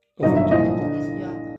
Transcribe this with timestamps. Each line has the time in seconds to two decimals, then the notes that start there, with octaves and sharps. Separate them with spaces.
0.23 G1 G2 D#3 F#3 D#5
0.36 E5
0.51 C2 A#2 F3 D#5
0.81 D3